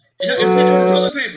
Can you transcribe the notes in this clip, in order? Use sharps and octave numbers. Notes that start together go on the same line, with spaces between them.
C#5
B4
F#3 A4
B4
C#5
C#5